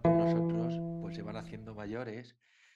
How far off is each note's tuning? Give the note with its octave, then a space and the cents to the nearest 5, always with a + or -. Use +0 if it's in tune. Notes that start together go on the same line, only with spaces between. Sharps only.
E3 +30